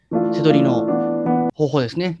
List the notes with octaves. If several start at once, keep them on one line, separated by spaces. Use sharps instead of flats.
E3 A3 D4 F4
E3 A3 D4 F4
E3 B3 D4
E3 B3 D4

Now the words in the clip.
せどりの方法ですね。